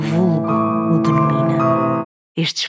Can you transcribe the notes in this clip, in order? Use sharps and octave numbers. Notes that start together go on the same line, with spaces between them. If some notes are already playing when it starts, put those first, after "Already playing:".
Already playing: A2
E3
E3
D6
A2 C#6 D#6
A2
E3
C3 C6 D6
E3
E3
C3 C#6 D#6
C3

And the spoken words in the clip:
vulgo o denomina. Estes